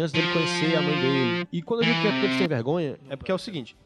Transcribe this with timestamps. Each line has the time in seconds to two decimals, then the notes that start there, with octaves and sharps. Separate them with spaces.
0.15 F3
1.83 E3
2.10 C3